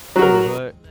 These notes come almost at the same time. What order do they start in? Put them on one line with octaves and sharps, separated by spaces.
F#3 F#4 A#4